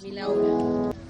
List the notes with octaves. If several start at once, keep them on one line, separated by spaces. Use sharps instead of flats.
B1 A2 E3 G#3 B3 G#4